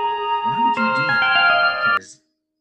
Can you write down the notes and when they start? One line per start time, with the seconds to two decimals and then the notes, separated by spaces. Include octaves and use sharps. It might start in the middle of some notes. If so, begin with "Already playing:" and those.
Already playing: G#4 A#5
0.77 C5 F6
1.09 G#5
1.22 G5
1.35 F5
1.50 D#5
1.63 D5